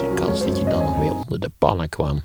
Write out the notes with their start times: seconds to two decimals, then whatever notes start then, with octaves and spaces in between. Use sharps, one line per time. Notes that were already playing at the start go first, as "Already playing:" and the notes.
Already playing: C2 C#4 F4 A#4
0.10 F#3
0.28 G#3 C#5
0.41 C5
0.45 F#2
0.54 C#5
0.63 F#2 D#5
0.80 C4 G#5
0.97 D#4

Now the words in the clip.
De kans dat je dan nog weer onder de pannen kwam.